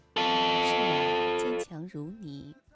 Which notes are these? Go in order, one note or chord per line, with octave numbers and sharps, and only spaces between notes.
F4 A4